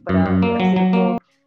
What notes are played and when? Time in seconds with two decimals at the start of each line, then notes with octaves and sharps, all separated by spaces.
0.09 F#2
0.26 F#2
0.42 A#3
0.60 F#3
0.76 F#3
0.93 A#3